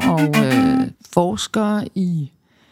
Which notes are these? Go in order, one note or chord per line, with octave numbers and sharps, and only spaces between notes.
C4
D4
A3
C4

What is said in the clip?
og øh, forsker i